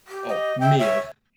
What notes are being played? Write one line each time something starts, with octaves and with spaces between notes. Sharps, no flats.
G4
D#5
E5 G5
C#5 E5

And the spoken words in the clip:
ja, mer,